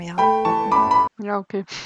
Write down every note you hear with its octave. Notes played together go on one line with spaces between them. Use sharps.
A3 G5 B5
E3 A5 C#6
F#2 B5 D6
B5